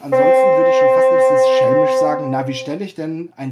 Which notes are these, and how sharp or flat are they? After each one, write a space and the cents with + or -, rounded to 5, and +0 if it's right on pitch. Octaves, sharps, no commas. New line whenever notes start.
C4 +0